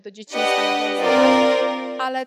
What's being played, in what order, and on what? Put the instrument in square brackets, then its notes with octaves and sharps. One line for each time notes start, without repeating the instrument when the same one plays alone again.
[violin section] D4 G4 B4 D#5 F#5
C4 F4 A#4 D5